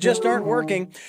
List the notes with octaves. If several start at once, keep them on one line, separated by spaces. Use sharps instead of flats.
F#3
A4
F#4
G#3
D#3